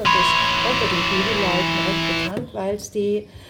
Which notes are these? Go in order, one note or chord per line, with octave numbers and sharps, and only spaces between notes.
E3 C#5 B5 C6